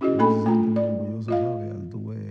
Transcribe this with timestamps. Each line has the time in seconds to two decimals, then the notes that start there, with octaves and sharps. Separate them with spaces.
0.01 C#4 E4 F#4 G#4 D#5
0.19 A3 A#3 D4 A4 G#5 B5
0.46 A3 F4 G5 A#5
0.76 D5
1.28 F4 D#5 F5